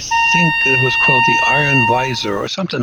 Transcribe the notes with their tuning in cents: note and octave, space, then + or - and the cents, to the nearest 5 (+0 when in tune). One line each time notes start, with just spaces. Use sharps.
A#5 -20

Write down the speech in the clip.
think it was called The Iron Visor or something